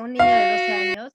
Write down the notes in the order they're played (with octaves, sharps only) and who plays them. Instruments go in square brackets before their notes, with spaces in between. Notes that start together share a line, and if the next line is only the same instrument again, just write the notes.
[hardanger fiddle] F#4 [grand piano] F5